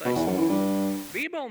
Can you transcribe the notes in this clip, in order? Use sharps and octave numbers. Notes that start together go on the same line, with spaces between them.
B2
E2
F#2
E3
G2